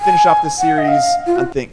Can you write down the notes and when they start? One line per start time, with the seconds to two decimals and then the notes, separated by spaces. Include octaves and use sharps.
0.01 G#5
0.58 F#5
0.78 D#5
0.88 F5
1.26 F4
1.36 F#4